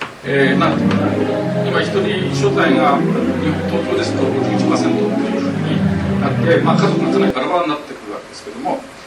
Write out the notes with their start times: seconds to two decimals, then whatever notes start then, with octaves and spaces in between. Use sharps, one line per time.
0.21 F2 C#3 F#3 A#3 C#4
0.58 G#2 E3 G3 A#3 D4
0.94 G3 C4 D#4 G#4
1.30 C3 F3 G#3
1.67 G#2 E3 G#3
2.04 F2 C#3 F#3
2.40 F#3 B3 E4 G4 C5
2.76 E3 G3 A#3
3.13 F#2 D#3 F#3 B3
3.50 G3 C4 D#4 G4
3.86 G#2 F3 A3 C#4
4.22 B2 G3 C4 D#4 F#4
4.59 G#3 B3 E4 G#4
4.96 F#3 A3 C#4
5.33 G#2 D#3 G3
5.68 F2 C#3 E3 G3
6.05 B2 G3 A#3
6.42 D3 F3 A3
6.78 G3 C4 E4 G4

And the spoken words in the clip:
えー、なんていうかな 今一人所在があの日本東京ですと51%というふうに なって、まあ、家族がかなりバラバラになってくるわけですけども、